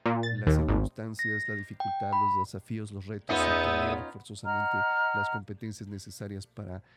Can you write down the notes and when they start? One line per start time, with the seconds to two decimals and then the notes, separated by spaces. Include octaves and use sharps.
0.06 A#2
0.23 A6
0.47 D#2
0.68 G#1
1.19 A#6
1.80 G5
2.13 B5
3.29 E2 B3 C#4 D#4 F4 E5 D#6
4.45 D#5 F#5 A#5 F6